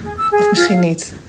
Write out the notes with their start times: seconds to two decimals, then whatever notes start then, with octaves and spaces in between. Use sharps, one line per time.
0.04 G#4
0.17 E6
0.32 G#4
0.56 F4
0.69 F5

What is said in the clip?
Of misschien niet.